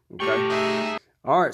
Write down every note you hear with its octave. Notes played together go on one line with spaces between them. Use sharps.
A3 G4 G5 C#6
D#4 G#4 E5